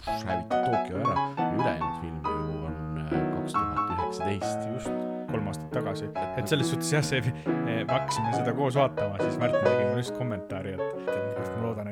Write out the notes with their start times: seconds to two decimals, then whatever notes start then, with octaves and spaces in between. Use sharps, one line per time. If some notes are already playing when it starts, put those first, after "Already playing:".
0.07 A2 E5 G#5
0.29 E5 G#5
0.50 F#3 B3 D#5 F#5
0.63 F#5
0.73 E5 G#5
0.95 C#3
1.05 C#6
1.16 G#5 B5
1.37 E3 B3 D#4 F#5 A5
1.59 G#5 B5
1.81 E2 A5 C#6
2.24 D#3 G#3 B5 D#6
2.67 D#2
3.12 D#3 F#3 B3 E4
3.54 G#2 C#6 E6
3.76 C#6 E6
3.90 A5
3.98 A3 G#5 B5
4.03 F#3
4.20 E5 G#5
4.41 A2 D#5 F#5
4.85 F#3 B3 D#4
5.28 D#2
5.71 D#3 A3
6.15 F#2 E5 G#5
6.59 E3 B3 E4
7.02 D#2
7.46 C#3 E3 B3 E4
7.89 C#2 E5 G#5
8.09 B5
8.16 A5
8.24 G#5
8.32 C#3 E3 B3 D#5 F#5
8.76 D#2 C#5 E5
8.97 B4 D#5
9.19 D#3 F#3 B3 E4 B4 D#5
9.41 D#5
9.53 C#5
9.63 B2 B4 D#5
10.06 G#3 D#4
10.49 C#3
10.78 A4 C#5
10.93 F#3 C#4
11.07 B4 D#5
11.36 F#2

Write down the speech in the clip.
hävitab Tokyo ära ja ülejäänud film ju on kaks tuhat üheksateist. just kolm aastat tagasi, et, et nagu- selles suhtes jah, see, me hakkasime seda koos vaatama, siis Märten tegi mulle just kommentaari, et, kurat, ma loodan,